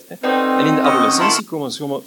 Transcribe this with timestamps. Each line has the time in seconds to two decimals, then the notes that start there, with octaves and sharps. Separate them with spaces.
0.24 F#3 A3 C4 D#4 B4 D5 G5
0.84 B2 D#3 C#4 D#5 C#6 E6 F6
1.19 E4 F4 A4 A#5 C6 C#6